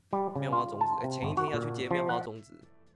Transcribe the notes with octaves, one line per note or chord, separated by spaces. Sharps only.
G3
C#3
F4
A5
C3
G1
F#4
A#2
F3
F#5